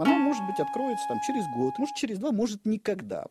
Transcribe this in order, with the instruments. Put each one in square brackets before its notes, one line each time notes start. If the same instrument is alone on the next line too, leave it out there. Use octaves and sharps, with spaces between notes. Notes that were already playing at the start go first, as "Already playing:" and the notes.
[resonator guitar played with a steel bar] C#4 A5 [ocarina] G#5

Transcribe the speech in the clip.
Она, может быть, откроется там через год, может, через два, может, никогда.